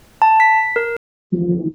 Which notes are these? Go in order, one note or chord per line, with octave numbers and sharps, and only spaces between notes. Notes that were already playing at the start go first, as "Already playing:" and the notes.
A5
B6
A#4